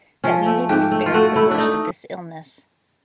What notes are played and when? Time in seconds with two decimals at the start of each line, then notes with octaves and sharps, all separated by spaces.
0.24 F3 C#4
0.46 A3
0.69 G#2 G4
0.92 A3
1.06 F4
1.14 A3 F#4
1.36 A3 E4
1.51 D4
1.58 A3 D#4